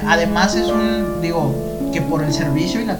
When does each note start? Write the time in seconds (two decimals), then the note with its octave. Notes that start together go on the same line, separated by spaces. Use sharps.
0.02 G#3
0.26 G#3
0.53 F4
0.68 D5
1.15 E3
1.42 A3
1.80 C#4
2.08 D4
2.28 E4
2.52 C4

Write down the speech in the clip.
además es un, digo, que por el servicio y la